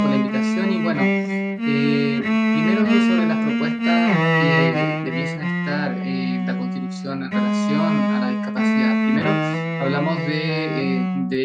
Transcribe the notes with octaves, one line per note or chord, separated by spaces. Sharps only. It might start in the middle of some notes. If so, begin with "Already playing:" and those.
Already playing: G#3
A3
G3
G3
A#3
A3
A#3
A3
A#3
A#3
E3
D#3
E3
F3
F#3
G#3
A3
D#3
E3
F3
E3
D#3
F#3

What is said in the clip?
por la invitación y bueno, eh, primero, sobre las propuestas que debiesen estar en la Constitución en relación a la discapacidad. Primero, hablamos de, eh, de